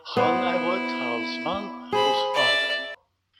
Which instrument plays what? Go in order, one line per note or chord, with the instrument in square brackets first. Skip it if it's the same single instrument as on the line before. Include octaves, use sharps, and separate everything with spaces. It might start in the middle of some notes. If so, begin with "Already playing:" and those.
[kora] B3 C5 [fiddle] E4
[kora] G#4 [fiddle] C5 B5
[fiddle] D5 E5